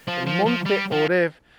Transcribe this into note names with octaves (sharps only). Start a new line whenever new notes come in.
F3
F3
F3
G3
F3